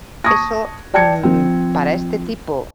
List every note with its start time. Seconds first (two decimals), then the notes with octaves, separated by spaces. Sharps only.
0.24 A5 C#6 D#6 G#6 A#6
0.94 D5 G5 A5 G#6 C#7
1.23 F3 C4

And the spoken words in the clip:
eso mm, para este tipo